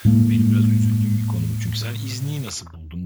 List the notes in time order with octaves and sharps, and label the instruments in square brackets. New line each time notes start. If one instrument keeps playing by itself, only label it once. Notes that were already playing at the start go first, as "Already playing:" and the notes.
[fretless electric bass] A2 G#3 A#3